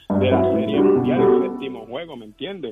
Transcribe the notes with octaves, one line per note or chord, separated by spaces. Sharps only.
G2
F#3 C4 E4 B4
A2
G3 D4 F#4
B2
G3 B3 F#4 A4